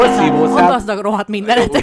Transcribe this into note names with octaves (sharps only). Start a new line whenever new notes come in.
G#3 C4 F4 A#4 F#5